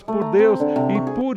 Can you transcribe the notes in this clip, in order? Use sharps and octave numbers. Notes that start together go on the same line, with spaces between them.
A3
A#5
C4
D3
C3
C#6
G#4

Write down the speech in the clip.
por Deus, e por